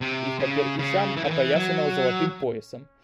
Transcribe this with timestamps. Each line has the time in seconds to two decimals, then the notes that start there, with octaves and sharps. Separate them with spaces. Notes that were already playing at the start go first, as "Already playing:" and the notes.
0.01 C3
0.40 C#3
0.79 C#3
1.17 E3
1.24 D#3
1.31 E3
1.55 F#3